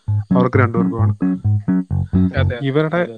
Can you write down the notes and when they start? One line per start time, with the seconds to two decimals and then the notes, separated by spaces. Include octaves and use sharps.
0.08 G#2
0.31 F#3 C#4
0.54 G#2
0.77 F#3 C#4
0.99 G#2
1.22 F#3 C#4
1.45 G#2
1.68 F#3 C#4
1.91 F#1
2.13 F#2 F#3 C#4
2.37 F#1